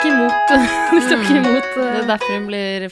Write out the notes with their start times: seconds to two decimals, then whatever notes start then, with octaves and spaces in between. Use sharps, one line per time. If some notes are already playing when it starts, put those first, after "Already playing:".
Already playing: B3 E5 G#5
0.10 E4
0.29 G#4
0.48 E4
0.67 G#4
0.87 B3
1.06 E4
1.25 G#4
1.44 F#4 C#5 F#5
1.63 F#4
1.82 F#4
2.02 F#4
2.21 F#4 B4